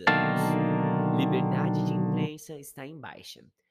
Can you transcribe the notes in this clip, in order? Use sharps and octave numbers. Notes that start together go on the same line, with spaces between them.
B1 D3 D#3 A#3 F5 A5